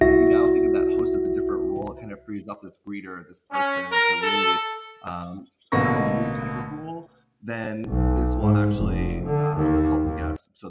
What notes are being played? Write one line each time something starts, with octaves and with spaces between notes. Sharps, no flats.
C2 E4 F#4 E5 A#6
C#4
A#4
A4
A1 B2 D3 A#3 C#6 A#6
B1
G#2
F1
D3
D#2
D#2